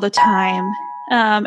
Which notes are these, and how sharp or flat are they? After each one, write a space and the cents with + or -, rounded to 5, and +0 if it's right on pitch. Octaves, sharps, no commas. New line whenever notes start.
G#5 +10 B5 -25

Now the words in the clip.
the time. Um,